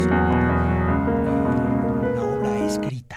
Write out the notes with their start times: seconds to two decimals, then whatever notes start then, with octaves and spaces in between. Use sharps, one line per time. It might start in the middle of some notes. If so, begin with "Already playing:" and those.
Already playing: E2 F#3 A#3
0.11 E2
0.31 B2
0.49 E2
0.68 F#3
0.88 C#2
1.07 A#3
1.26 C#2
1.45 B2
1.64 C#2
1.83 A#3
2.03 B4
2.22 G#4
2.42 G#3
2.61 D#4